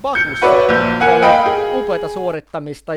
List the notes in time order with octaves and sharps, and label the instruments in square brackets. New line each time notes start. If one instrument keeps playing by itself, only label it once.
[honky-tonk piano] G6 C#7
F#4 B4 C#5 D5 E5
A#1 G6
A#3 F#5 G#5
D#5 F5 G5 B5
G#4